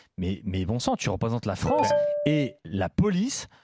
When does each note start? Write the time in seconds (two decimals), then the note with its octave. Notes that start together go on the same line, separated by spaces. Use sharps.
1.67 B4
1.79 A5
1.90 D5